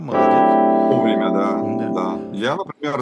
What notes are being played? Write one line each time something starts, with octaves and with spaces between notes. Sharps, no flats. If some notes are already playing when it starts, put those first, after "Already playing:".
F#3 A3 C4 D4 E4 G4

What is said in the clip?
молодец. Вовремя, да, да. да. Я, например,